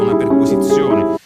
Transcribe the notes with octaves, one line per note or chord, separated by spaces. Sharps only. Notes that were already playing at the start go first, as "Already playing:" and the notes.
Already playing: G3 G#4
E4
C#4
G3
G#4
E4